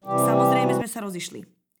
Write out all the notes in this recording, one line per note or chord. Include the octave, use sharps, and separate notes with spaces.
C3 E3 G3 G4
G4
F#4